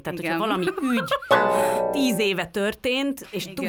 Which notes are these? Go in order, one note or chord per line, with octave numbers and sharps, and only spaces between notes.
B1 G3 G#3 B4 C#5 A5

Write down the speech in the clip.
Tehát, Igen. hogyha valami ügy tíz éve történt, és Igen.